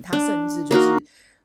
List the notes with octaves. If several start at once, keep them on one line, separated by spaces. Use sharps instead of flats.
D4
A#3 D#4 F#4 A#4